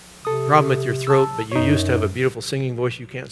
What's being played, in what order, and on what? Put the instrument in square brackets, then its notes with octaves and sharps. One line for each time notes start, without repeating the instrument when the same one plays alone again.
[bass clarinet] C3 [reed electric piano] A4 D#6
[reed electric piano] A5 E6
[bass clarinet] F#2 [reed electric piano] D#4 C#5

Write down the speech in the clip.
problem with your throat, but you used to have a beautiful singing voice, you can't